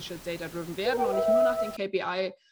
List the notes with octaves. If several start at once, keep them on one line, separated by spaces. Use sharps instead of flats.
B4
A#4
G5
B4
E5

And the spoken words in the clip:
Shit Data Driven werden und ich nur nach den KPI